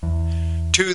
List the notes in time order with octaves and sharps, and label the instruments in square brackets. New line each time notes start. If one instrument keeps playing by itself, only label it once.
[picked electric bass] E2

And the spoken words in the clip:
to